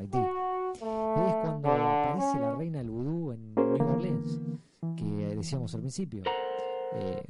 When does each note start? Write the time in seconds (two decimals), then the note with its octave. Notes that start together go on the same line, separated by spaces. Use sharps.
0.14 F#4
0.82 A3
1.64 D3
2.17 C#4
3.57 A#3 C#4 F#4 G#4 A#4 C5
3.79 D3 E3 A#3 B3
4.83 E3
6.26 A4 A#4 C5 F#5 A#5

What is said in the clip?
Haití. Y es cuando aparece la reina del vudú en New Orleans, que decíamos al principio. Eh,